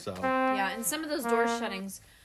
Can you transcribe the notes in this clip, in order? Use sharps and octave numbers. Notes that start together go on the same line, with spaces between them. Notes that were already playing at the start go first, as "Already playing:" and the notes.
C4
A#3